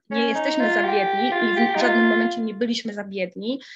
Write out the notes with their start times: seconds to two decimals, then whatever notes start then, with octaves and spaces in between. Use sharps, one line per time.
0.12 C#4
0.35 D#4
0.60 F4
0.85 G4
1.32 F4
1.57 G4
1.75 D#4
1.80 F4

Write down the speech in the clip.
Nie jesteśmy za biedni i w żadnym momencie nie byliśmy za biedni